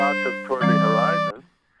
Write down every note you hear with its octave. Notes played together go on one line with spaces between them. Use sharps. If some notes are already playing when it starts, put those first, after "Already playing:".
Already playing: G3 D4 C5
E3 G3 C4 D5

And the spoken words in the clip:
out to, toward the horizon,